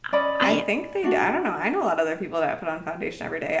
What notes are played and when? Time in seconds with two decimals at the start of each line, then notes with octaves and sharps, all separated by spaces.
0.12 C#4 D5 D#5 B5
1.04 D4 F#4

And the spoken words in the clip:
I, I, think they. do. I don't know. I know a lot of other people that put on foundation every day.